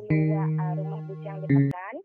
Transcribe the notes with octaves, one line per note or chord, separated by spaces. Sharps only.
D#3
C#3